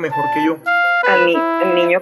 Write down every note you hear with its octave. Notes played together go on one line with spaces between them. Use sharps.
A5
F5
B4
E4